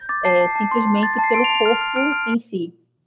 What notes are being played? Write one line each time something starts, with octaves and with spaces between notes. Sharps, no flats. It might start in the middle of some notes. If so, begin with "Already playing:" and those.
Already playing: G6
D6 A6
A5 C7
A5
A5
C6
A5
A5 A6
A5 A6
C7
C6 D7
F7
A5
F7
F6
F6
F6 D7
F6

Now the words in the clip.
é, simplesmente pelo corpo em si,